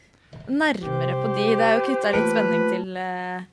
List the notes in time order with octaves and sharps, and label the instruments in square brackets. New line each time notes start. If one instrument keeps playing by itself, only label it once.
[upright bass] C3 G3 [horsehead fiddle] G4 C5
[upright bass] E3 A#3 [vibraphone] A3 F4 [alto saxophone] B4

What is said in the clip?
nærmere på de. Det er jo knytta litt spenning til